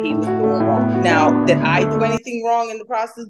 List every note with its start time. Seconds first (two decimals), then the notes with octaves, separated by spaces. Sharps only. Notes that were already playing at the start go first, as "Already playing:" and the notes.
Already playing: A3
0.10 A2
0.27 F#4
0.44 A3
0.60 A2
0.77 B3
0.94 F#4
1.10 D4
1.27 B3
1.43 D2
1.60 D2
1.77 A3
1.94 A3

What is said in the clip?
he was doing wrong. Now, did I do anything wrong in the process?